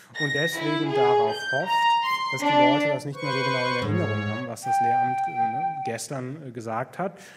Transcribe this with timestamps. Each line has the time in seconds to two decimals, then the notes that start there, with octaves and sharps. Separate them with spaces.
0.17 A#6
0.58 E4
0.89 G#4
1.30 G6
1.65 A#5
2.03 C6
2.41 D4
3.14 B4 C5 C#6
3.82 G#2 C#5
4.64 G5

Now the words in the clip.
und deswegen darauf hofft, dass die Leute das nicht mehr so genau in Erinnerung haben, was das Lehramt äh, ne, gestern äh, gesagt hat,